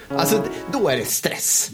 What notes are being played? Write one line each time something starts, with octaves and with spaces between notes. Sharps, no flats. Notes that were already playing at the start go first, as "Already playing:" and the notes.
C#3 C#4
D#4
E4
F#4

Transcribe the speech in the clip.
Alltså, då är det stress.